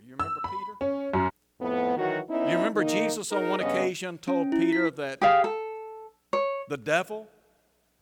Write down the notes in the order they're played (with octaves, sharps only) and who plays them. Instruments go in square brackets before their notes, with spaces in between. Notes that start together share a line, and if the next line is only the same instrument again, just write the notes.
[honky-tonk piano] E6
B5
C#4
F#2
[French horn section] F2 A2 B3
D#3 E3 F#3 F#4
B3 C#4 D#4 E4
D#3 A#3 D#4
D#4 G#4 A#4
G2 C#3 B3 C#4 D#5
[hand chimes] C#4
E4
B6
[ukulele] G4 G#4 F5
A4
C#5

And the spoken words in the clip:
You remember Peter? You remember Jesus on one occasion told Peter that the devil